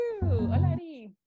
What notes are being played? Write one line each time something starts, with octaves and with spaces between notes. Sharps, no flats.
F#2 B3
F#2 A#3
C#3 B3